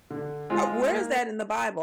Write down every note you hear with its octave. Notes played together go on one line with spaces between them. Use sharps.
D3
G#3 C4 F4
A#3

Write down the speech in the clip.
Uh, where is that in the Bible?